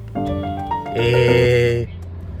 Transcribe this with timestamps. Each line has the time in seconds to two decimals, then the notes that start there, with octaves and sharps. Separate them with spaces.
0.15 G2 D3 G3 F5
0.29 D5
0.43 F5
0.57 G5
0.71 A#5
0.86 F5
0.99 A#4
1.14 A#4
1.28 F3 C4 A#4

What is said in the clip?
Eh,